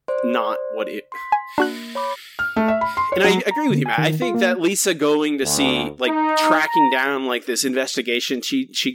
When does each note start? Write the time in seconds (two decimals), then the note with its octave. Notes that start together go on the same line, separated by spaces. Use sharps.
0.08 C5 D5 C6
1.12 C6 B6
1.32 G#5
1.58 A#3 D4 F#4 F#6
1.95 C#5 B5 D6
2.39 F6
2.56 A3
2.68 E5
2.81 B5
2.97 C6
3.12 C#5
3.24 F#3
3.51 A#5
3.70 D3
3.86 G#5
3.98 D#3
4.22 F4
4.34 A#3
5.43 D2
6.07 D#4
6.67 A#5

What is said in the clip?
not what it. And I agree with you, Matt. I think that Lisa going to see, like, tracking down like this investigation she she